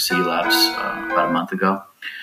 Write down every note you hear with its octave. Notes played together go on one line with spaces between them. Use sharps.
B3 F#5 D#6
A#3 E4 B4 F#5
C5 G5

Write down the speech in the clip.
city labs uh, about a month ago